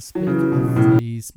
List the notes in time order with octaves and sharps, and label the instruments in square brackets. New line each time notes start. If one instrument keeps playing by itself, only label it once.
[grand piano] F#3
C#3 E3
B2
B2
A2 C#3